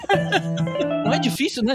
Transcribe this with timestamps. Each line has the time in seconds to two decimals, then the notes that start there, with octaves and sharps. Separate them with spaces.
0.13 E3 D5
0.37 E3
0.60 E3
0.67 C5
0.75 D5
0.83 D4
0.91 E5
1.06 E3 F5
1.12 G5